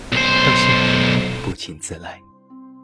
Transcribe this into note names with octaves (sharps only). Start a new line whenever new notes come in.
B1 C5